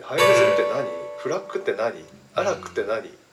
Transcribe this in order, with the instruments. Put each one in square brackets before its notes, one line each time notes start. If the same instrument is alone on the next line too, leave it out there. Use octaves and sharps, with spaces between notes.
[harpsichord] A4 B4 C#5 D5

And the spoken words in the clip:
ハイレゾって何、フラッグって何？アラックって何、